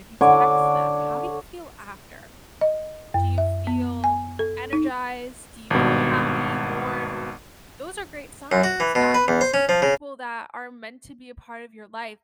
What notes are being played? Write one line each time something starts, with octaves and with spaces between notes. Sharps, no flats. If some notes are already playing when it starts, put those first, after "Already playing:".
D3 C#5 D6
D#5
F#2
E5
B3
G#5
A4
D#4
G#1 G2 B2
F#2
F#4
E3
B2
B4
E2
C5
C#4
F3
C#3